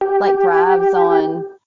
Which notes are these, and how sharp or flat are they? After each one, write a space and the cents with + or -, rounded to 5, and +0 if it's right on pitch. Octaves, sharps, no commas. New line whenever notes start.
G4 +0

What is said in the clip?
like thrives on